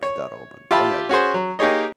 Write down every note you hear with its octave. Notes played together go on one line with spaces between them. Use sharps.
C#5
F4 G4 E5 A5 B5
C#4 F#4 G#4 C5
F#3
A#3 D#4 G4 G#4 C#5 D#5